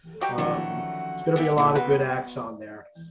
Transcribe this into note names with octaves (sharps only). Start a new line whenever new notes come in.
F#3 D#4 F#4 G4 G5
D3 D#3 F3 F#3 A3 C#4 F#5
B3 G4 E5
A#2 C#3 E3 D#4
C3 B3 C4 F#4 B4